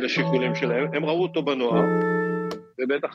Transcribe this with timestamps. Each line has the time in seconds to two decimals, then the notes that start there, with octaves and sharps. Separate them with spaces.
0.16 E3 C#5 A5
1.71 F3 D#4 G#4 A4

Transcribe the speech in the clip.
לשיקולים שלהם, הם ראו אותו בנוער, ובטח